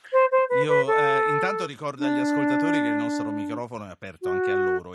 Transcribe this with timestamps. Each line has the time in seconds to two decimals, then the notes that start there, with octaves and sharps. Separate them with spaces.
0.12 C5
0.31 C5
0.49 B4
0.68 B4
0.87 A4
1.99 D4
4.22 F#4